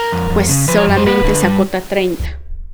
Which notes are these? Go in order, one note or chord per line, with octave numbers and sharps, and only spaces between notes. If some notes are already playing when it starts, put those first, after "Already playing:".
Already playing: A#4
F2
F2
C#3
F3 B4
C#5
F#2
C5
A#3 B4
D3
G3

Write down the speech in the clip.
pues solamente se acota a 30